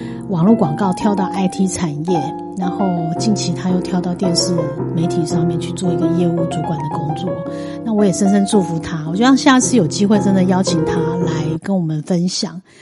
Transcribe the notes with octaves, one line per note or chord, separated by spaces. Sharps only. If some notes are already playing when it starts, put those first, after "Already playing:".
Already playing: C2 A#2 F3
C2 A#2 F3 E5
G5
G#5
G2 F3 A#5
G#5
G5
G2 F3
G2 F3 G#5
G5
G#5
G2 F3 G5
F5
F5
C2 C3 F3
C2 C3 F3
C2 C3 F3 E5
C#5
C5
C2 C3 F3
F4
F2 C3 E3 F4
F2 C3 E3 F4
E4
F4
F2 C3 E3 C#5
F5
G#5
A#5
F2 C3 E3 G#5
G5
C#5
G2 E3
G2 E3 E5
F5
G2 E3 G#5
G2 E3
F2 C3 E3
F2 C3 E3 G#5
F2 C3 E3 C5
A#4
G#4
A#4
F2 C3 E3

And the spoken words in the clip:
网络广告跳到 IT 产业，然后近期他又跳到电视媒体上面去做一个业务主管的工作。那我也深深祝福他。我觉得下次有机会真的邀请他来跟我们分享，